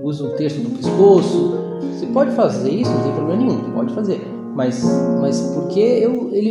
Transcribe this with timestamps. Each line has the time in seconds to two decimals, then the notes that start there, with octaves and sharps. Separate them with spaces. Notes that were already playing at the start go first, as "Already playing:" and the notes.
Already playing: C#5
0.24 A#4
0.33 C5
0.46 C#4
0.59 A#3
0.70 C4
0.83 F3 G#3 A#3 D#4 G#4
1.33 F4
1.45 F#4
1.52 A#4
1.57 G#4
1.71 A#4
1.83 C#4
2.03 C4
2.07 A#3
2.49 G#3
2.66 A#3
2.83 A#2 G#3 D#4 F#4
3.75 A#3
3.82 C4
4.32 A#3
4.82 F3 G#3 A#3 C#4
4.95 C4
5.08 A#3
5.31 A#3
5.44 C4
5.56 F4
5.69 F#4
5.81 G#4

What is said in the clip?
uso um texto no pescoço. Você pode fazer isso, não tem problema nenhum, pode fazer mas, mas porque eu, ele,